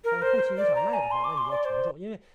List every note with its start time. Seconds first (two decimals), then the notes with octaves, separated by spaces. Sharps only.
0.04 A#4
0.22 C5
0.57 D5
0.75 A#5
0.94 G#5
1.11 C6
1.24 D6
1.38 C6
1.51 D5
1.65 C5